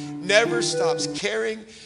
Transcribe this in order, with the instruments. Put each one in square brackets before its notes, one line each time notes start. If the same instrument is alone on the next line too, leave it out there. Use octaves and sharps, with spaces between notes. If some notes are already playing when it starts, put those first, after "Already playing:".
Already playing: [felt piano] D3
[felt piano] D#3 [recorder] F4
[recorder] B4
[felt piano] D3